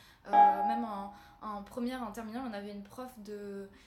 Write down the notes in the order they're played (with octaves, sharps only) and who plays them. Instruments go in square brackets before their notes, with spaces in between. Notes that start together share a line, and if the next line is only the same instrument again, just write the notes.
[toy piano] D#4 D5 F5 G#5 D#6 E6